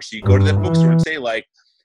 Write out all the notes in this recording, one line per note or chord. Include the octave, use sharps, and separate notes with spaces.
G2
E3